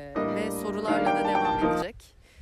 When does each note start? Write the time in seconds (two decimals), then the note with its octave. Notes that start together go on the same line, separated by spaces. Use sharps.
0.15 A2 G3 A#3 D4 D#5
0.88 D#3 G3 A#3 D4 F5
1.06 G5
1.25 A5
1.35 G5
1.45 A5
1.61 F3 A#3 D#4